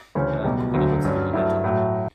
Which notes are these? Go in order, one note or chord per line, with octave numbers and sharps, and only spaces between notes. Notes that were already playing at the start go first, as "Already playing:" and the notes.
D2 C#3 E3 A3 C#4
B1 B2 G3
E1 D2 D3 F#3
G2 F#3 C#4
G2 F#3 A3 E4
A2 F#3 A3